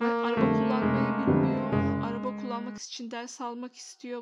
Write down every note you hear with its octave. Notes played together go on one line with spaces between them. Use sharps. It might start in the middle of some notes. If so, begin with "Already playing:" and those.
Already playing: A#3
F2 D3 G3 A3 B3
F1 G#3
F2 D3 G3 B3
F#1 G#3